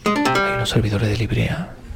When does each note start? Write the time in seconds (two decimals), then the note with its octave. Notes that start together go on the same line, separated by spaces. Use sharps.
0.06 G#3
0.16 D4
0.25 C3
0.35 G3